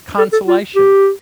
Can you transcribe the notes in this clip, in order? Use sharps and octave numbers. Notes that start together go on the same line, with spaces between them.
A4
A4
F4
G4